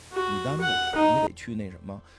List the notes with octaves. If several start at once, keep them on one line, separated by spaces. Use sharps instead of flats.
F#4
F#5
D#4